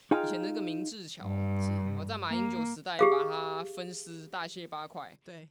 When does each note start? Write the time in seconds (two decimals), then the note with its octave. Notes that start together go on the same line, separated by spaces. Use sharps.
0.11 D#4 F4 G#4 F5 G5 A#5
1.22 G2
2.29 A#3
2.99 G4 G#4 F5